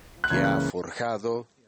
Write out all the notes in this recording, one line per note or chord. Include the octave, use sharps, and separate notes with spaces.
F#6
C#2 C#3 E3 A#3 C#4 G#6
F#6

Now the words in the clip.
que ha forjado